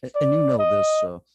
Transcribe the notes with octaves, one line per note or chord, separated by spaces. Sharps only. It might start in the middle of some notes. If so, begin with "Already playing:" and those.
D5
D#5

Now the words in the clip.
a- and you know this uh,